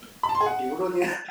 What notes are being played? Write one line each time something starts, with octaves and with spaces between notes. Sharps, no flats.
B5
A5
C6
G#4
F#5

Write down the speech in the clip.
嗯啊，比如说您